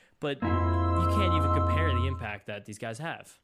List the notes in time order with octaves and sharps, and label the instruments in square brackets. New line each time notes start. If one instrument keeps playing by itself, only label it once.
[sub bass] F2 [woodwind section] G#2 E6 [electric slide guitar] A#3 E4 F4 [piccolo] C6